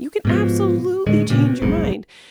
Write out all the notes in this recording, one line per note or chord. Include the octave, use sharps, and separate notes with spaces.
G#2 B2 F3
D2 A2 G#3
G2 A#2 C#3
B2
F1 B1 G#2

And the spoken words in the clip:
You can absolutely change your mind.